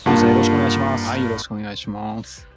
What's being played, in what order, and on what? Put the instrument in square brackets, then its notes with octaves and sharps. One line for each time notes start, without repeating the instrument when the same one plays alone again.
[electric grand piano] G2 A#3 F4 F#5 A5